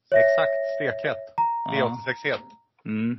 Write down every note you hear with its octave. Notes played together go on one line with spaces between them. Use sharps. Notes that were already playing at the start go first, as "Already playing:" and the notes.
C#5 E5 A#6
A#5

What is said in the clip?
exakt, stekhet. Ja. V86-het. Mm.